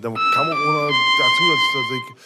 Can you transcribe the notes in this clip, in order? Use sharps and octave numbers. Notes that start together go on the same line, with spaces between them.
E6
D6
C6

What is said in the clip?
Da kam auch noch dazu, dass, dass ich